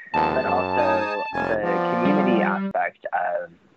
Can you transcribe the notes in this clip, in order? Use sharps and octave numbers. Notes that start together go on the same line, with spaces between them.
D#2 F3 G#3 B3 A5
F#2
D#4 G#5 D#6
F1 C#4 G#5 A5
F3 B3 C4 D5
G3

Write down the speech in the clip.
But also the community aspect of